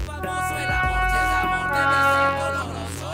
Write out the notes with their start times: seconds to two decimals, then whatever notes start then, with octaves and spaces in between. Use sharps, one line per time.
0.20 F#4
1.70 C#4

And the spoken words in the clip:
famoso. El amor, si es amor, debe ser doloroso.